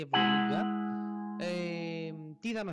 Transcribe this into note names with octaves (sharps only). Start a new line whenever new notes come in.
G#3 E4 F#5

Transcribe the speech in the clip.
Ευρωλίγκα. Ε, τι είδαμε